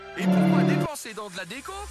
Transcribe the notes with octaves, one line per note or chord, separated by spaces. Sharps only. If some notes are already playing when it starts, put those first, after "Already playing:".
D3 F3 F#3 D4 E4 F5